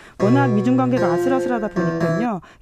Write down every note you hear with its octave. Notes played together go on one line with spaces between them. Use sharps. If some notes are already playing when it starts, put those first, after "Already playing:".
B2
F3
E2
E3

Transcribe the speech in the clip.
워낙 미중 관계가 아슬아슬하다 보니까요.